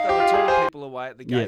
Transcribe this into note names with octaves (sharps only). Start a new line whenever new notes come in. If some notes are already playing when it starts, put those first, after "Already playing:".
Already playing: D#4 F5
G4
F4
G#4
C5 G#5